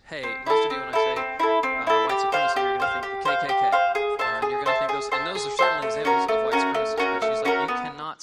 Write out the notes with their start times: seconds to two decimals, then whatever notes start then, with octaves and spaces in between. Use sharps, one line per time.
0.23 C4
0.46 E4 A4
0.70 C4
0.93 E4 A4
1.16 C4
1.39 E4 A4
1.63 C4
1.87 E4 A4
2.09 G4
2.32 C5 F5
2.56 G4
2.80 C5 F5
3.03 G4
3.25 C5 F5
3.49 G4
3.72 C5 F5
3.95 G#4
4.19 C5 E5 A5
4.42 G#4
4.66 C5 E5 A5
4.89 G#4
5.12 C5 E5 A5
5.35 G#4
5.59 C5 E5 A5
5.82 A3
6.05 C#4 F#4 A#4
6.29 A3
6.52 C#4 F#4 A#4
6.74 A3
6.98 C#4 F#4 A#4
7.22 A3
7.45 C#4 F#4 A#4
7.68 B3